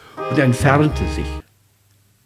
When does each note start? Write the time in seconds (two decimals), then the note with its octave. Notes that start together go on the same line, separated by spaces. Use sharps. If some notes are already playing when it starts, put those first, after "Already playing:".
0.17 D#3 D#4 G4 G#4 C5
0.60 G2 A#2 C#3 E3 F4
0.91 C#2 D#3 G#4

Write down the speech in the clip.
und entfernte sich.